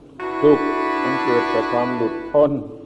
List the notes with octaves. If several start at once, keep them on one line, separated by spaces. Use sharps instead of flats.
D4 E4 F#4 B4